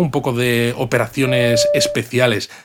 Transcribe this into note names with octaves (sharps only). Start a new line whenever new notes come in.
D5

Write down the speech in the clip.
Un poco de operaciones especiales